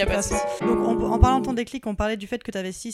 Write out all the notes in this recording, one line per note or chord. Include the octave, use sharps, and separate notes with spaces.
A4 C#5
F#4 A#4 B4 C#5 D5 G#5
D3 G3 G#3 F4 G4 C#5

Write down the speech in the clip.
toute de. Donc, on- en parlant de ton déclic, on parlait du fait que tu avais six